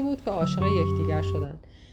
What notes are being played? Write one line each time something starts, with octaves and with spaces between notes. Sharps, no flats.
D3 F#3 E6
F#2 G4 C#6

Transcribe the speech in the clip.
بود که عاشق یکدیگر شدند.